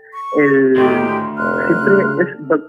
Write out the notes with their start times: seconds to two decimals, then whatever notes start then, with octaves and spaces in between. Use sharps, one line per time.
0.14 C#6
0.76 D2 A2 D#3 G#3 G4
1.38 F1 C6 F6 F#6
1.80 C#3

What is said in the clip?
El, siempre es,